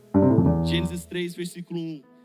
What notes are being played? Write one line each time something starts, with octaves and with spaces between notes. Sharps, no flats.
G2
C3
A2
F2
E2